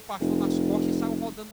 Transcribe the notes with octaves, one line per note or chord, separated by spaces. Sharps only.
F1